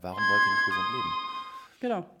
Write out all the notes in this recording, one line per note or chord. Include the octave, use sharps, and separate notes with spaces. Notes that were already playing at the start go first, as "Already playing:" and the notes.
C6 G#6
C6 D#6